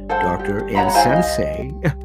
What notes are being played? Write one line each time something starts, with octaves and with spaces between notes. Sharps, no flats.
A4 C5 F#5
G4
C#5 F#5 A#5 B5
E4 C5 F5 G#5
D#5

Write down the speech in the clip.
Dr. and Sensei,